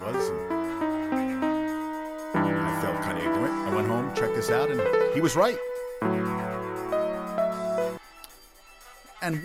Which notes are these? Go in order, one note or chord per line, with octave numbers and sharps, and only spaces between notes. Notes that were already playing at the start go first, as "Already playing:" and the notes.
Already playing: F#2
G4
A4
E4
D#4
C4
D#4
G2 E3 G3
E4
F#4
A4
A4
C5
B4
A4
B4
A2 F#3
D#5
E5
B4